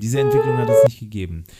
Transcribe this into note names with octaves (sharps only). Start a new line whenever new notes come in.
G#4
A4
C#5